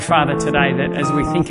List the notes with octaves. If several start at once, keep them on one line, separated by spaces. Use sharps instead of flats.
E3
A3
F3
F3
D#3 D#6
D#3